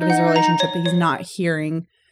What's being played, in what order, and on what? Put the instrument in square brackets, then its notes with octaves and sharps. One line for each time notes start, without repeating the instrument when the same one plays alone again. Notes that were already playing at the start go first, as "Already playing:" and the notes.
Already playing: [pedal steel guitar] D#4
[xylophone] F#5
A#5
C#5
C#5